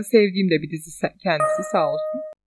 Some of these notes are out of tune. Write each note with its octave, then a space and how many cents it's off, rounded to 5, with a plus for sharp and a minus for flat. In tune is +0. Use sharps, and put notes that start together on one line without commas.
D#5 -5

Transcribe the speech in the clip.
sevdiğim de bir dizi kendisi sağ olsun.